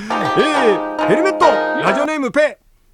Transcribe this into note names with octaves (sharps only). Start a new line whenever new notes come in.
F3 G#3 D#4 G4
G4
G4
F3 G#3 D#4 G4
F3 G#3 D#4
F3 G#3 D#4 A#4
C3 G3 C4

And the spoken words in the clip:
えー、ヘルメットラジオネームペ。